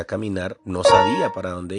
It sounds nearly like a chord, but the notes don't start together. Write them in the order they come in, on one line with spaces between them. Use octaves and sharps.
C#5 A#4 A#5 A5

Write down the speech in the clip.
a caminar, no sabía para dónde